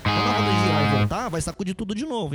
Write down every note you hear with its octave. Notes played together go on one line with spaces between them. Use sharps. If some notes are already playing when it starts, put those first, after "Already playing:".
G#2 G#4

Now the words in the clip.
Quando a roda girar e voltar, vai sacudir tudo de novo.